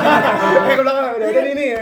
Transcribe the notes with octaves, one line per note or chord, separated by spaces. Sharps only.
C4 A5
E4 C6
G3 A5
G3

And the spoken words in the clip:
Eh, kalau nggak udah ada ini ya.